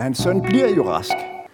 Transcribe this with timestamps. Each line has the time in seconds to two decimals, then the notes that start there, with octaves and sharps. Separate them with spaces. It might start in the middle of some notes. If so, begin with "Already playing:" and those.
0.19 B1
0.44 F#4
1.10 F#5